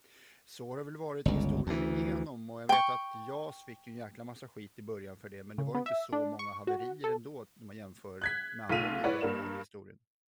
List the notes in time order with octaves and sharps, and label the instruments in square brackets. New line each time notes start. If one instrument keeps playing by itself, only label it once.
[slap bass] G1 C#2
D2 E3
[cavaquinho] G5 C#6
[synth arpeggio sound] C#3
B3
E5
D4
C#6
F#4
A4
[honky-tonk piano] F#6 G#6 B6
B1 A3 F4 B6 D#7 F7
E4 B4 C#5 D5 F#5
G2 A#3 E7